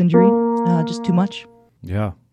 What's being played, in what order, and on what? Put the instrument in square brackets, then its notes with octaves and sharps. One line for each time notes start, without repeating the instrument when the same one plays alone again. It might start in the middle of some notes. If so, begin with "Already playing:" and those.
[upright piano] A#3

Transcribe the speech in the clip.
injury, uh, just too much. Yeah.